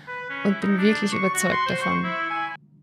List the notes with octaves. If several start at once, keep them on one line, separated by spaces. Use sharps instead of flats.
B4
C#4
E4
D#4
D4
C#6
F#4
C6
C5
C#6
E4
G#5